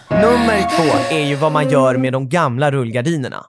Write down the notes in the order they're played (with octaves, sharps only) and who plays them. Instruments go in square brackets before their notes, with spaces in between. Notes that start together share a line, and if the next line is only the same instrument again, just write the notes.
[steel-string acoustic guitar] E2 G#3 [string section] F5 C#6
[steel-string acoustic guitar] C#5
[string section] C4